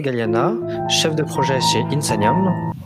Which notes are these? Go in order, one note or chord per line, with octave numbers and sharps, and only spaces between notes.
E3 F4
E3
A2 E5
G5
E3
A5
E3
E3
E3 A#5
A5
A2
A#5
E3
E3
A2 A5
A#5
A2
A5
E3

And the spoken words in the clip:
Galliana, chef de projet chez Insaniam.